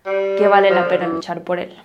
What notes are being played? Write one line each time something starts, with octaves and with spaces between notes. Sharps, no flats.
G3
F3
D3
E3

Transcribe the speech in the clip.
que vale la pena luchar por él.